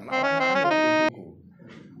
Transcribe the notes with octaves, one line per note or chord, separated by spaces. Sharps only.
C4
C#4
C4
C#4
F4
D#4